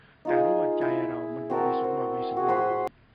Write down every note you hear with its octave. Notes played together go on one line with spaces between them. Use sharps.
D#4 F4 G#4
E4
C4 F#4 A#4 A5
C5
F#4 G#4
F#4 C5 B5 C6